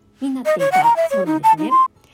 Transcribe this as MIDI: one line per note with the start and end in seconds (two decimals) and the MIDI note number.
0.46 0.55 75
0.59 0.69 73
0.72 0.82 78
0.84 0.96 82
0.96 1.06 76
1.11 1.24 73
1.26 1.37 63
1.43 1.53 81
1.58 1.69 63
1.70 1.82 84